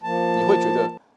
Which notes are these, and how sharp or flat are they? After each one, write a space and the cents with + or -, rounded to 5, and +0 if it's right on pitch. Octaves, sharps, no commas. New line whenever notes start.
F3 +0 A#3 +0 A5 +10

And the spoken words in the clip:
你会觉得